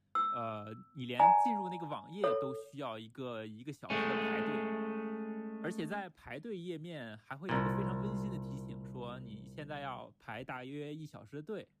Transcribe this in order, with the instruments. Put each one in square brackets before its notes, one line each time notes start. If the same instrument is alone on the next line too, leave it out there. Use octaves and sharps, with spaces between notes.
[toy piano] E6
D5 G#5 A#5
A4 C#5
[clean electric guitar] G#3 A3 C#4
[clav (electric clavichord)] C2 A#2